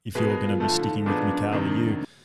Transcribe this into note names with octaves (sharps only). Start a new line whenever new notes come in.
B2 G#3 B3 B4
A#4
F4
D3 F3 A3 F4
E4
D#4
A#2 F3 G#3 B3 D4
D4
F2 C3 D#3
A#3